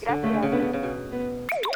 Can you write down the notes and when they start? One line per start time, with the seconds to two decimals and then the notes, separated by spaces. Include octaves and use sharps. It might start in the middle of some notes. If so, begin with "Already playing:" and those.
0.09 D3
0.23 C#3 A3
0.33 D3
0.42 C#3
0.52 D3 B3
0.62 C#3
0.73 C#3
0.83 B2
1.12 B3